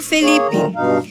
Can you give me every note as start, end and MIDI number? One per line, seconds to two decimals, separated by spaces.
0.22 0.47 58
0.22 0.47 68
0.22 0.47 73
0.48 0.65 38
0.48 0.65 46
0.48 0.65 51
0.48 0.65 82
0.76 0.98 43
0.76 0.98 47
0.76 0.98 63
0.76 0.98 77